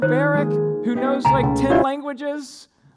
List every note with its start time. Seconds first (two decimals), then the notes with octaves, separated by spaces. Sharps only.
0.02 D#3 D#4 F4 C5
0.34 G#3 A#3 G#4
0.95 B3 D#4 G4
1.25 C#2 B2 A3 G#5 A#5
1.43 C#3
1.70 E4 F4 G4 D5 D#5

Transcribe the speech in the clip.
Barrick, who knows like 10 languages,